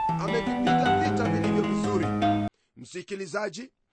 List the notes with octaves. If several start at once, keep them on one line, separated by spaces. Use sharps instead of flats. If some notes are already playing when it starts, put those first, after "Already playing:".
Already playing: A5
E3
G3
B3
E3 F#5
G2 F#5
G#2
E3
G#3
G#3
G#2
G#2
D#4 F5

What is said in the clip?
amevipiga vita vilivyo vizuri. Msikilizaji